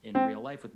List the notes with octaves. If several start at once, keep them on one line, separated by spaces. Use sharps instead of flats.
C4